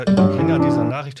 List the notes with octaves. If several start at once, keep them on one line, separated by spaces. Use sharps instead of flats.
G3
G2 F#3
E3
D4